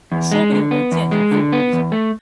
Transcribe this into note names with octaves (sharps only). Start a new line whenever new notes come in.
E2
G#3
D3
B3
E2
G#3
D3
B3
E2
A3